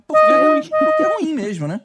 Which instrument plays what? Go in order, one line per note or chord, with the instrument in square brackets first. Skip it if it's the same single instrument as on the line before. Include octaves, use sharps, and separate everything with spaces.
[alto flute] D#5
D#5